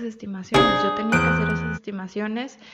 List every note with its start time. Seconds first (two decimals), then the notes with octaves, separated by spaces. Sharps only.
0.54 C3 D4 D#4 G#4 C#6
1.12 E2 C5 D#6 F#6 D7